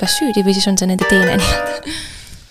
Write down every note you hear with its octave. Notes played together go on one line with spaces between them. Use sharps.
G#5
G4 A4 A#4 D5
B4 G6
B3 D4 D#4 F5